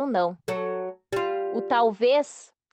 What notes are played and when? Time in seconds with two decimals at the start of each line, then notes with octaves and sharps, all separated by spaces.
0.48 F#3 A4
1.13 G3 F4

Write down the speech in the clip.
o não. O talvez